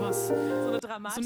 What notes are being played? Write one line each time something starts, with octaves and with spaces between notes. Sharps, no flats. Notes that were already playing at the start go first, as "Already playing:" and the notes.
Already playing: A#2 A#4
G4
D4 A#4
C5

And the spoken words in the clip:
was, So eine so Dramatik.